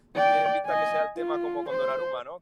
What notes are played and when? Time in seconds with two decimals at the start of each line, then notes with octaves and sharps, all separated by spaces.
0.15 D5 G5
0.66 D#5 G#5
1.17 F4
1.69 C5